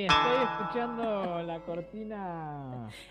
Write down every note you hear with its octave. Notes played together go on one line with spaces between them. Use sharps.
D3 E3 D#5 G#5 A5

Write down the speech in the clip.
estoy escuchando la cortina